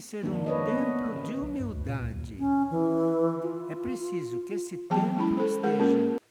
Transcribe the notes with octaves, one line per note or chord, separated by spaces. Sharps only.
F2 G#2 D#3 A#3 D4
B4 C#5 D#5
B3
G#1 C#3
B1
G2
D2
A#2
C2
D#2
C#4
E3
F4
E3 F#3 B3 G#4 G5 A5
G#3 C#4 E4 B5
A4 C5
G#3 G#4 A#4 F#5
A#3 C#4 F4 A#4